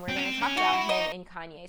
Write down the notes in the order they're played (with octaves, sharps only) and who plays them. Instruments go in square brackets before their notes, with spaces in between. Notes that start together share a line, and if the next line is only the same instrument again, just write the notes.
[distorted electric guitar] C4
C#4
C4
C#4
[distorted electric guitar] D#4 [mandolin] F#4
[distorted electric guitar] E4
[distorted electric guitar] D#4 [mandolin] D#5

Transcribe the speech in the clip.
We're going to talk about him and Kanye.